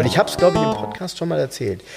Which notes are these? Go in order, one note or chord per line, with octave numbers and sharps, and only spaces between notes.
F#2
D2
G4
A3
G#2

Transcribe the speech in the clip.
Und ich habe es, glaube ich, im Podcast schon mal erzählt.